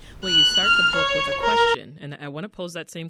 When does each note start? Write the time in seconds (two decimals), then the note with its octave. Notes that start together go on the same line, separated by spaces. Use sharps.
0.24 F#6
0.65 F6
0.96 C#5
1.42 A#4